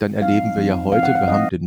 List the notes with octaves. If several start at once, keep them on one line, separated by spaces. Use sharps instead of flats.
F3 C4 D#4 F5
F3 C4 D#4
F3 C4 D#4 F5
F#5
F5
F3 C4 D#4 D#5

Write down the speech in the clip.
dann erleben wir ja heute, wir haben den